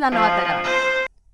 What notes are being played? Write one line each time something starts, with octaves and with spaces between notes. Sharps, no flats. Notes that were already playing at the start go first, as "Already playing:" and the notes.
F3
C5